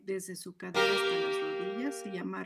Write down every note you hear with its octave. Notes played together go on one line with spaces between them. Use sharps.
A#3 G4 A#4